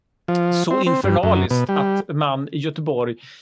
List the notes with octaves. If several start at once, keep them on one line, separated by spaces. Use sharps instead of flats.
F3
C4
C4
G2
F#2
B2
G3